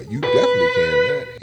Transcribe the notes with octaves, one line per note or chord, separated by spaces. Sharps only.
B4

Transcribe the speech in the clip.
you definitely can that.